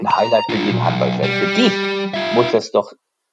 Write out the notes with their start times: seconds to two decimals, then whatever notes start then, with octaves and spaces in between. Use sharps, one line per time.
0.11 A#5
0.49 D4 F4
0.71 A#2
0.83 B1
1.23 G3
2.14 F4 E5